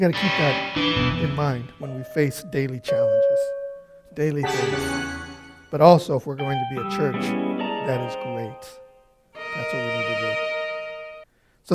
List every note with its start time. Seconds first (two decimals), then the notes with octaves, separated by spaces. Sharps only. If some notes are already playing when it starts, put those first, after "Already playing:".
0.14 G3 C#4
0.76 E3 D4
0.96 E1 F#2 B3
1.83 D#5
2.88 C#5
4.43 C#3 G4 G#4 F#5 A5 B6
4.71 E2 C#4 F#6 C#7
6.40 G5
6.77 G3 D#6 E6
7.14 G3 G#3 B3 C#4 E4
7.59 G#4 D5 D#5 A5 A#5
7.93 C5 G5 D#6
9.38 A#4 D#5